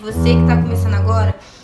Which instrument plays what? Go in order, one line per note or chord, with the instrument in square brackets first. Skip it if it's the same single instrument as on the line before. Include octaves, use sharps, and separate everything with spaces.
[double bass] E2
F#2